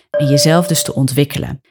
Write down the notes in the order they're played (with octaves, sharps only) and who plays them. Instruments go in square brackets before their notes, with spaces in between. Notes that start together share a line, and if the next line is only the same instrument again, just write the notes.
[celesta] D5